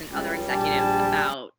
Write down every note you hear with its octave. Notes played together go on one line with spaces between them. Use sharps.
C#2 G3
A#1 G3 G#5 A5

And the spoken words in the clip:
and other executives about